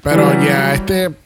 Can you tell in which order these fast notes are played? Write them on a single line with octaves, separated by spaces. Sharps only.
E3 G3 F#3